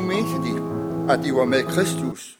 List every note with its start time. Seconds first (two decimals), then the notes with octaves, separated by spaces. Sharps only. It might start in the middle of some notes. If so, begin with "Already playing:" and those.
Already playing: A2 G#3 C#6
0.13 E3 C#6
0.32 C4
0.51 G#3
0.71 A2
0.90 E3
1.09 C4
1.29 G#3
1.47 A2 D#6
1.67 E3
1.77 E6
1.86 C4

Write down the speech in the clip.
mente de, at de var med Kristus